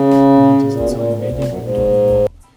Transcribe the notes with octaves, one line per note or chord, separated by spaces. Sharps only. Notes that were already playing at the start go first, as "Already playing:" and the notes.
Already playing: C#3
B2
A#2
B2
A#2
G#2
A#2
F#2
G#2